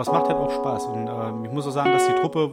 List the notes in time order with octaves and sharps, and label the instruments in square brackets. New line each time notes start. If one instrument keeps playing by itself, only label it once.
[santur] B3 C#4 G#4
[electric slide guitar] F#4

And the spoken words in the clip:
es macht halt auch Spaß. Und ähm, ich muss auch sagen, dass die Truppe,